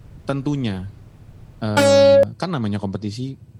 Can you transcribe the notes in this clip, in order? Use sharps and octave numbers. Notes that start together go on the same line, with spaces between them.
C#4